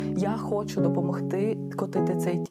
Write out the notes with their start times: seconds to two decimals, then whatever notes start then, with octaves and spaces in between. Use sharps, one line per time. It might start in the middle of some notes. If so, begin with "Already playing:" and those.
Already playing: D2 D3 G#3 D4 F#4
0.78 C#3 F#3 C#4 G#4
1.96 E3 B3 E4 G#4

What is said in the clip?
Я хочу допомогти котити цей.